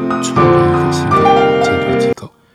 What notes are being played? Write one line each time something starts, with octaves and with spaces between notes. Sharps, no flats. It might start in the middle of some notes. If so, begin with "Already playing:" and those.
Already playing: C3 F3 A3 C4 D#6
D#6
F2 D3 F3 C4 D6
D#6
C3 D#3 G3 A#3 D6
G5
F5
F5
C3 G3 A#3